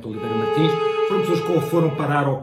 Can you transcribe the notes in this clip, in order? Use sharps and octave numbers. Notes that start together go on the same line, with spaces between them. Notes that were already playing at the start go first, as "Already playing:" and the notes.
G#4 A4